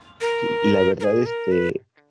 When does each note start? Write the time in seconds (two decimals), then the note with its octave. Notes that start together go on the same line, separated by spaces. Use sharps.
0.21 A#4
1.00 A#4
1.04 G#4
1.26 A#4
1.52 B4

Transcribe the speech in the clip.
y la verdad, este,